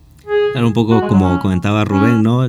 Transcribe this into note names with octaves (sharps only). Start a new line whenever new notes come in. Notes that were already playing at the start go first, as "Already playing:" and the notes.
G#4
F#4
G#3
F#3
C#4
C#4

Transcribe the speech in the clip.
Claro, un poco como comentaba Rubén, ¿no?